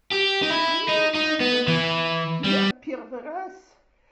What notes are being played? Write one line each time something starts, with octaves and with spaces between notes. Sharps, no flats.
G4
D#4
E4
D#4
D#4
B3
E3
G3